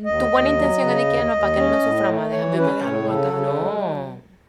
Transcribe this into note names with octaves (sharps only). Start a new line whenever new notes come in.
D#2 D#5
D#2
F#3
C#3
D#2
D#2
C#4
A2
A3
E3 C#5
C#4 B4
A2 C#5
C#3 A4
C#3
G#3